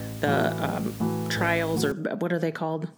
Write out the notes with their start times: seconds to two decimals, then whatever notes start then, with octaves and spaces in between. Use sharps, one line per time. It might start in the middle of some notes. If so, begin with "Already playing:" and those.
Already playing: A1
0.26 A2 E3 A3 F#4
0.64 A1
1.00 A2 E3 A3 F#4
1.36 A1
1.74 A2 E3 A3 F#4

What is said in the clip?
The um, trials, or what are they called?